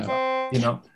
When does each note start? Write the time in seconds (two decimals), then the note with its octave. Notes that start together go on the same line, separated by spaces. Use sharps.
0.08 C4